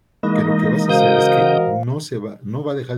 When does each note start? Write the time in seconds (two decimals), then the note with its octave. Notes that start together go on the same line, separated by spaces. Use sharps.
0.23 E3 G#3 A#3 D#4 D#5
0.89 C#3 F#4 A#4 C5 D#5 F5 D#6 G6